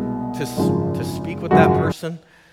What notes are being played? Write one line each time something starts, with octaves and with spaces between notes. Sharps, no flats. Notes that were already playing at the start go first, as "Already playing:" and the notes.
Already playing: C2 B2 G#3
G#1 F#2 C#3 F3
G#1 F#2 C#3 F3 F#4